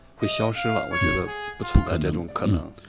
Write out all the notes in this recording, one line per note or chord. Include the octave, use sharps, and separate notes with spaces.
D#5
F5
C#5
G#4
F4